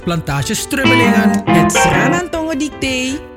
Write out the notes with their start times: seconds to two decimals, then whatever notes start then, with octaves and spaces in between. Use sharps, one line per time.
0.84 A2 E4
1.01 G2 G#3 A#3
1.47 E3 G#3 F4
1.75 A#4 C5 C#5 G5 A5 A#5
1.92 D3 D#3 F3 C4 C#4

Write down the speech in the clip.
Plantage Strubbelingen, het Sranantongen Dicté,